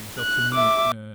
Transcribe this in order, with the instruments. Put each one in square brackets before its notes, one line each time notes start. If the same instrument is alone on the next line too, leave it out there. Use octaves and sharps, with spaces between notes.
[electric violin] F#6
E5 D6